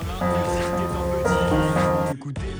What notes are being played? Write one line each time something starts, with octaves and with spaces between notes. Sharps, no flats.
F2
F3
F2
F3
F2 A#4
D#3
F2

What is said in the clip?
la musique étant petit. Écoutez